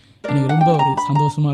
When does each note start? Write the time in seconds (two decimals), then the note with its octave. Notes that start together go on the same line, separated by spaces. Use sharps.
0.24 D4 A#4 D5
0.49 F#5
0.61 G5
0.74 G5
0.79 A#5
0.97 B5
1.15 A#5